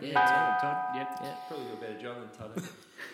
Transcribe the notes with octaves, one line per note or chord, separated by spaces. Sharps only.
F#5 G#5 B5 D#6 G6